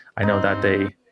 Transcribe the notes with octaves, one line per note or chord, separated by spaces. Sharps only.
G2 C4 D#4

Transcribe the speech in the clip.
I know that they